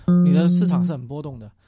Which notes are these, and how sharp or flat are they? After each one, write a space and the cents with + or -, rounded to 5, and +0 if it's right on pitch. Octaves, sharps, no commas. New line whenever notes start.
F3 +25